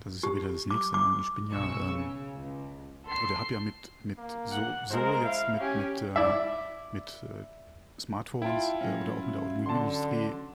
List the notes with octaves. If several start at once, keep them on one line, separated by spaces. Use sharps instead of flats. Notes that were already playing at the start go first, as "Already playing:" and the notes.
G4
D6
D6
B1 G#3 C#6 E6
C#3
C#2
A4 C6 C7
A#3
F#5
G#3 A#4 C5
E4 F5
C#4 G4 G#5
E4 D5 E5
E4 F4 G5 A5
F#3 C#4
D3 A5 C6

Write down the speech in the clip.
Das ist ja wieder das nächste, ja. Und ich bin ja, ähm, oder habe ja mit, mit so, so jetzt mit, mit, äh, mit äh, Smartphones äh, oder auch mit der Automobilindustrie